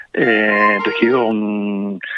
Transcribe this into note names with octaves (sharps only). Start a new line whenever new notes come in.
F5
C6
A#4